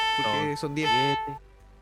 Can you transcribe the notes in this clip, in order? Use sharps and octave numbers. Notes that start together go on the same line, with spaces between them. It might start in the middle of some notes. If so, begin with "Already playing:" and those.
Already playing: A4
A4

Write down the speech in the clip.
porque son 10. Siete.